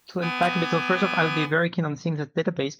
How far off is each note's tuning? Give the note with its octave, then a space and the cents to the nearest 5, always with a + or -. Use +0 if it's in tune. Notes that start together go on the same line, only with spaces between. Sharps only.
B3 +25 G#5 +10 D6 +40